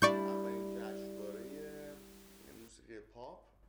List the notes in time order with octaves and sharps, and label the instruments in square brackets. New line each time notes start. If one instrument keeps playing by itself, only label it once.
[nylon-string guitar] G3 D4 E4 [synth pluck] D5 C#6 G6